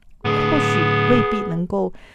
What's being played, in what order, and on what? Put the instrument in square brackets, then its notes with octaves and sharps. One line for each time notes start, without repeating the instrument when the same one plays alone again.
[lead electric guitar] A2 D3 [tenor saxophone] B3 [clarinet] G#4